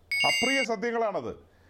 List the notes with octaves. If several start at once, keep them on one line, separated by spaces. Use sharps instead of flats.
C#7
F7
C7